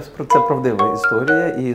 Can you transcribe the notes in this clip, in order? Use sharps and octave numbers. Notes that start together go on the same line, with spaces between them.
A#4 F5 B5
A#4 C#5 F#5 C#6
F6
A#4 C#5 F#5 F#6